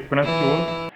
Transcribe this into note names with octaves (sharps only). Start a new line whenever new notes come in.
E3 E4